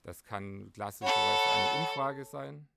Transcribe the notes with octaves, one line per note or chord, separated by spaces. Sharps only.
A4 C#5 F#5 B5